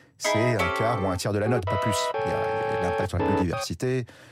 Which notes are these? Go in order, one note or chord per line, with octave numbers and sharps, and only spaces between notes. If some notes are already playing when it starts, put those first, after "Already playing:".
D#4 E4 G#4
C4 C#4 G4 A4
F#4 G#4
B4 D#5 E5 B5
A4 C#5 G5 G#5
C#4 D#4 G#4 A4 B4 A5
C#5 G5 D#6